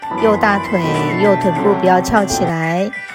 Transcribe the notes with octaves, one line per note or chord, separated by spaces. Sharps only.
A5
F#2 E3 B3 B5
C6
B5
B5
B2 F#3 A3 D4 B5
A5
C3 F#3 A3 C4 A5
B2 A3 G5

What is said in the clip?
右大腿、右臀部不要翘起来，